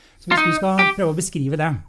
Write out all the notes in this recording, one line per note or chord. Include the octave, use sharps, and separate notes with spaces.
F4
D#4
G4